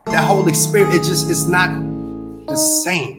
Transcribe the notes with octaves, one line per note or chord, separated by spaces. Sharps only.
D#3 F#3 A3 C6
A1 G#4
D#4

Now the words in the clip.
That whole experience, it just it's not the same.